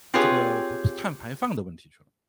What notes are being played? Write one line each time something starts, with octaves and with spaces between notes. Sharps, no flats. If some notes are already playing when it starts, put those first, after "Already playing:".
C4 F4 G4 G#4 B4 C#5